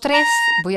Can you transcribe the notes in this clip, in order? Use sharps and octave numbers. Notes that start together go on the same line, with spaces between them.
A#5